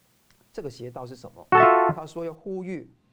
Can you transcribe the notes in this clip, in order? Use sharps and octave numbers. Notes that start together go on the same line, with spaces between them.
F4 F#4 A4 E5 A5